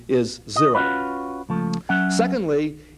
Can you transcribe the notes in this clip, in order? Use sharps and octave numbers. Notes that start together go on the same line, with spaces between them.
D#5
C#4 F4 F#4 B4
C#2 F3 A3
F#3 C#4 E5 F#5